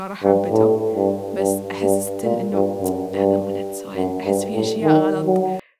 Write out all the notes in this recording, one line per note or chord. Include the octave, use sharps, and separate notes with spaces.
G2
A2
G2
G2
G2
A#2
G2
F#2
G2
F#2
G2
A2
D#3
F#3